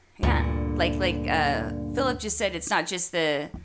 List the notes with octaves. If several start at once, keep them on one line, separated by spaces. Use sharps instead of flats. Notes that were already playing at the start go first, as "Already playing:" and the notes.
D2 G2 A#2 D3